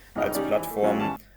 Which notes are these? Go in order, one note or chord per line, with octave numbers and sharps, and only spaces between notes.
C#2 C#3 D#4 D#5 F6
G3 C#4 D#4 D5
E3
A3
F#3 C4 C#4 F4 G4
D#2 E3 C#4 A5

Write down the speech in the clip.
als Plattform.